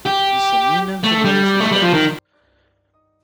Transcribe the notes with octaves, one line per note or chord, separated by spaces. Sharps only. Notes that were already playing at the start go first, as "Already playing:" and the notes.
G4
A3
G3
A3
G3
F3
D#3